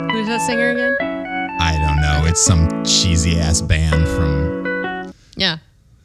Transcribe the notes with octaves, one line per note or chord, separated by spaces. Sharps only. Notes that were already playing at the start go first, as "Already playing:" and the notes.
Already playing: E3 C#4 E4
B5
A5
C#5
C#5
F#3 C#4 E4 E5
F#5
A5
A5
F#5
A4
E3 A3 C#4
F#3 C#4 E4 B4
B4
F#4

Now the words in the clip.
Who's that singer again? I don't know. It's some cheesy ass band from. Yeah.